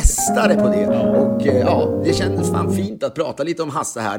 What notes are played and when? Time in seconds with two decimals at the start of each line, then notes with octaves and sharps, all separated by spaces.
0.18 G5
0.27 G#3 F5
0.43 G#3
0.57 G#3 D#5
0.73 G#3
0.88 A#2 C#5
0.99 G#3 D#5
1.12 A#2 C#5
1.33 A#2
1.47 G2 C5
1.63 G2 C5
1.78 G2 A#4
1.92 G2
2.07 G2 G4
2.22 G2 G4
2.37 F3 G#4
2.53 G2
2.68 G3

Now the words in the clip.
mästare på det. Ja. Och eh, ja, det känns fan fint att prata lite om Hasse här.